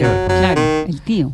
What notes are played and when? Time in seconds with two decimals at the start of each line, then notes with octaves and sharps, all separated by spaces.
0.03 F#3
0.29 F#3
0.56 D#3